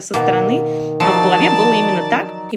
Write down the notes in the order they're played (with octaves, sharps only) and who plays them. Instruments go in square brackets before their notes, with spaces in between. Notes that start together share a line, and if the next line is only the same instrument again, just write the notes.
[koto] B2 A#3 [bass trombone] D#3
[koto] F3 [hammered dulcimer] F#3 D#4 [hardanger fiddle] D5 A5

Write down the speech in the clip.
со стороны, но в голове было именно так, и